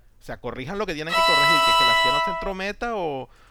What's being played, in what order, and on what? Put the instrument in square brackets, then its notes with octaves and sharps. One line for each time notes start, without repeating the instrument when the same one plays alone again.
[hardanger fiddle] E5 B5